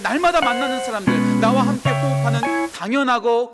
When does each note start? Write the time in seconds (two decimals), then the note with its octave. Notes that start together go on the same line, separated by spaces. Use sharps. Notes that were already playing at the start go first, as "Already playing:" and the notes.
0.42 C5 F#5
1.07 B2 G#3 B3 C#4 B4
1.85 C#3 C#5 E5 G5
2.43 E4 C#5 G#5